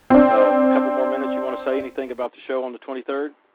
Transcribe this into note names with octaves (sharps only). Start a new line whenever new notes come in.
C4 D4